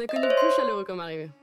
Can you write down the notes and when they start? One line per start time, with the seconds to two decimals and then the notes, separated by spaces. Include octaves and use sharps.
0.09 D#5
0.16 E5
0.23 C5
0.30 C#5
0.37 C6